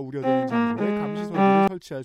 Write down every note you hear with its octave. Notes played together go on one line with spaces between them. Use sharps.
C4
A#3
G#3
G3